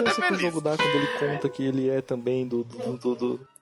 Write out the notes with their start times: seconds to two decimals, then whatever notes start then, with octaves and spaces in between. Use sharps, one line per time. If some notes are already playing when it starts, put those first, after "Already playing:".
0.06 D5
0.79 B4 C5